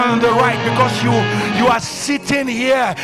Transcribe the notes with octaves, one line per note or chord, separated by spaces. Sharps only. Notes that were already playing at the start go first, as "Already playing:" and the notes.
Already playing: A#3
C3
A#4
A#3
A#2 G#4
A#4
G#4
G#3
F#4
A#2
G#4
G#3
F2 G#4
F#4